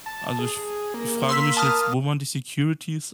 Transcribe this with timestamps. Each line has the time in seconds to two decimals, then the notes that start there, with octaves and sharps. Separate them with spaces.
0.06 A5
0.39 G#4
0.94 A#3
1.29 C6 E6 B6
1.57 A5 D#6 F6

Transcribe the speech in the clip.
Also ich, ich frage mich jetzt, wo waren die Securities?